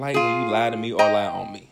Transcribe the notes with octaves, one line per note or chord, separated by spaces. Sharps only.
F4 G#4
D#5 G5 A#5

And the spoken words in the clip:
like when you lie to me or lie on me.